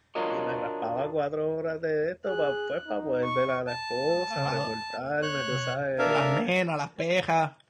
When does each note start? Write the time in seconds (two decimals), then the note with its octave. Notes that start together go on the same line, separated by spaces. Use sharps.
0.15 D4 F4 F#4 A#4 C#5 D#5
2.27 G#4 F#6
2.87 D#4
3.24 C#6
3.67 A5
5.22 C#5 F#6
5.98 D4 A#4 E5 F5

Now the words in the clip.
y me raspaba cuatro horas de esto para pues para poder ver a la esposa, ah, reportarme, tú sabes. Las nenas, las pejas.